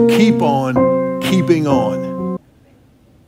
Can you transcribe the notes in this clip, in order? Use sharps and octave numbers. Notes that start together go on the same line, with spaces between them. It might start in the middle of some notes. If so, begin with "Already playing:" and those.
Already playing: C3 A#3 A#4
C3
F#3 C4 C5
C3
F#3 C4 C5
F#3